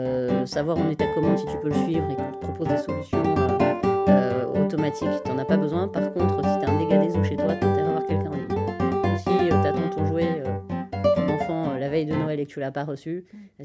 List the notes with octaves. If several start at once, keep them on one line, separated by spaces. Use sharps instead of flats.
D2
D3 G3 C4
D2
D3 G3 C4
D2 A4
D3 G3 C4
D2
D3 G3 C4
F2 G4
C3 A3 D4
F2
C3 A3 D4
F2 C5
C3 A3 D4 G4
G4
F2 G4
G4
C3 A3 D4 F4
A2 G4
G3 D4
A2
G3 D4
A2 A4
G3 D4 C5
A2 A4
G3 D4
G2
G3 D4
G2 G4
G3 D4 G4
G2 A4
G3 D4
G2
G3 D4
F4
G2 G4
F3 C4
G2
F3 C4
G4
G2 A4
F4
F3 C4 G4
G4
G2 F4
F3 C4 G4
F4
G2 G4
F3 C4
G2
F3 C4
G2
F3 C4
G2 F5
D5
F3 C4 D5
A4
D2 F5
C3 A3 C4
D2
C3 A3 C4